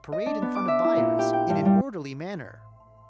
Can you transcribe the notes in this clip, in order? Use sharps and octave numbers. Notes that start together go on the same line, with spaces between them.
D#5
D4
B3
D6
E5
E4
A#2
G4
G5
G2
G3